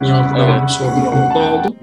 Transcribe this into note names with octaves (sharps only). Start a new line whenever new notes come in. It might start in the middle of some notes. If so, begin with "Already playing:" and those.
Already playing: E2 C#3 G3 C#4 E4 F#5
E2 B2 A3 C#4 F#5
F#5
A5
G5